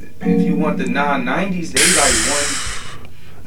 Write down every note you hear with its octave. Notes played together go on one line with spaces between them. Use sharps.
F3 F#3 A3 C#4 A#4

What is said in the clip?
If you want the non nineties, they like one.